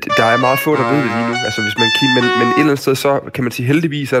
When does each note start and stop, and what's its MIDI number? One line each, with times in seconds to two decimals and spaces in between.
0.10 0.40 74
0.41 0.63 73
0.74 1.32 46
1.33 1.69 78
1.79 2.17 81
2.21 2.63 66